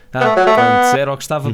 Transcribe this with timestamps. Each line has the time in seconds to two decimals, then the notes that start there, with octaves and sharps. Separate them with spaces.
0.21 B3
0.25 A3
0.36 F#3
0.46 A3
0.57 B3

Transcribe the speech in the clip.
Ah, pronto, era o que estava Uhum.